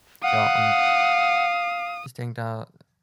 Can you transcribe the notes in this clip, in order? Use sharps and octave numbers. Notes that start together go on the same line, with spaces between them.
F5 F#5 D#6